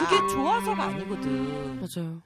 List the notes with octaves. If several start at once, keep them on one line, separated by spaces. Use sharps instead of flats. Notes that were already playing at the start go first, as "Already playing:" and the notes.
G3 G4
C4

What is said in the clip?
그게 좋아서가 아니거든. 맞아요.